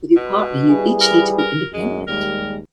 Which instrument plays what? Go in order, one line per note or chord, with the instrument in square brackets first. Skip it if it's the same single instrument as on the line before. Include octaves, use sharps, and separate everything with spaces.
[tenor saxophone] B2
[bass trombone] G3 [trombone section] E4 G#4 B4
[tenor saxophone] A#4
A#4
[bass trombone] F#2 [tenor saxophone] G#3
[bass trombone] D#2 [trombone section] G3 G#3 [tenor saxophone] A#4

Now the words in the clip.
with your partner, you each need to be independent